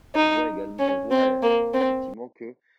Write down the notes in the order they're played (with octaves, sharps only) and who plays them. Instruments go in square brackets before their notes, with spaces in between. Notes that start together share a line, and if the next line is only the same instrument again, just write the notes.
[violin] D#4
C#4
C4
A#3
C4